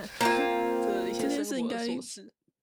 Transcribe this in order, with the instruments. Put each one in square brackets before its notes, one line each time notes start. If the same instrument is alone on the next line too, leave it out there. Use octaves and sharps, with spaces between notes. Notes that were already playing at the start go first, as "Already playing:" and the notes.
[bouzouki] A#3 C4 F4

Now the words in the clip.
这一些生活琐事。